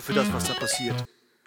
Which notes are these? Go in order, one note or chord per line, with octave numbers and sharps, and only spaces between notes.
G#3
F2
F#4
C#5
F#5
B2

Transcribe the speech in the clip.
für das, was da passiert.